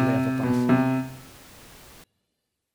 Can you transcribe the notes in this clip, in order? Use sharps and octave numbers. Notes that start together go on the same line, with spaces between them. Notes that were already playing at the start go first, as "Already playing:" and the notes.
Already playing: C3
B2
C3